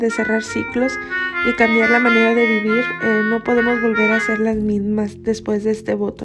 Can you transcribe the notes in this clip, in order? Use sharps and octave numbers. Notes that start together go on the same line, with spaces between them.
A#4
B4
A#4
G#4
F#4
F4
D#4
D4
F4
D#4
F4
F#4
G#4
F#4
G#4
A#4
F#4
G#4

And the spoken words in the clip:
De cerrar ciclos y cambiar la manera de vivir. Eh, no podemos volver a ser las mismas después de este voto.